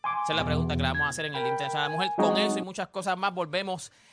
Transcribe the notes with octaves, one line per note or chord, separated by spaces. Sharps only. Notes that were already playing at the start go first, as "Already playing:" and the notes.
G#5 C6 D6
E2 B2
G#6
A#4 G5 B5
G#5
F#3 G#3 C4 D#4 F#4 G#4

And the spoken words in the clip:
Esa es la pregunta que le vamos a hacer en el Día Internacional de la Mujer. Con eso y muchas cosas más volvemos